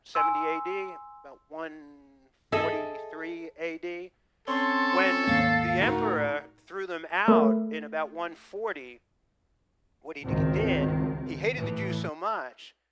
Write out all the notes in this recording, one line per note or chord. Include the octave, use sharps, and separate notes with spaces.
G#5 C6 E6
G#4 A4 D#5 E5
C4 C#4 A4 C#5 C6
D#2 G#2 A#3 F5
D2 A2 D#4 F#4 A#4
A3 A4 A#4
G#1 C#2 D#3 C4
A2 E3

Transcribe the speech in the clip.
70 AD, about 143 AD. When the emperor threw them out in about 140, what he did, he hated the Jews so much